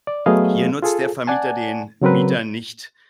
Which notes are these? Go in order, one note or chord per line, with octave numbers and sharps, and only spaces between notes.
D5
F#3 A3 B3 G#4 D#5 F5
F4 G#4 A4
D5 F#5 G#5 A5
C#3 F#3 C4 A#4 B4